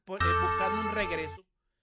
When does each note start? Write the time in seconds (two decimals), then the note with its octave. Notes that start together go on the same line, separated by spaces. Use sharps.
0.20 F2 A4 D6 E6 F6 G6 A#6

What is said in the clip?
eh, buscando un regreso,